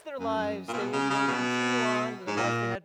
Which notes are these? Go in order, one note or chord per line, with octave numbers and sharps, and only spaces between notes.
F#2
F#2
A#2
B2
C#3
C#3
B2
G#2
A#2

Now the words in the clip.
of their lives, they will be able to continue on with the life they had